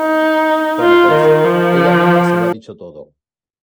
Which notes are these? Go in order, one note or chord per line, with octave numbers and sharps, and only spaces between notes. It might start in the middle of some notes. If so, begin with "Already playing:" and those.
Already playing: D#4
F4
D#3
F3